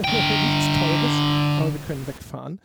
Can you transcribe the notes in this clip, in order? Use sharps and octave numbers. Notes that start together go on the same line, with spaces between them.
D3 G5